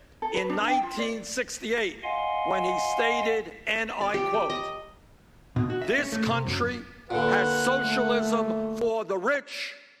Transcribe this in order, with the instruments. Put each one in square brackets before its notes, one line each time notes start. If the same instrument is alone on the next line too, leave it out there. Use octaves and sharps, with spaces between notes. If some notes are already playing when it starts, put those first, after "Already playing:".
[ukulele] A4
B4
D4
G5
F4
D5
[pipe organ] D#5 F5 F#5 G#5 C6
[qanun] D5
G4
G5
D#5
[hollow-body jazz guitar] B2
F#4
E5
C#4
A3
C3
F#2
[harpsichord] A#2 D3 [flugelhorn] B4 [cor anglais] F#5
[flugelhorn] A3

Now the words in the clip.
in 1968 when he stated, and I quote, This country has socialism for the rich